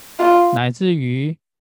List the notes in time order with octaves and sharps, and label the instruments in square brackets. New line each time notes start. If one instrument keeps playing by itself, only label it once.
[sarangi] F4